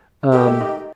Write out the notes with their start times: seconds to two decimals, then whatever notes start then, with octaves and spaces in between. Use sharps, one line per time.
0.32 G4 A4 A#4 D#5
0.47 A3 E5
0.61 D#4 D#5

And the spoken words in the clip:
ähm,